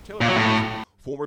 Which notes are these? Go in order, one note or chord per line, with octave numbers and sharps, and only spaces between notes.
A#2
F#3
A2